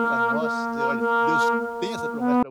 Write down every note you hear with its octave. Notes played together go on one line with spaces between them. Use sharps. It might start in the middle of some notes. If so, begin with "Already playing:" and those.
Already playing: A#3
A#3
A#3
A#3
B3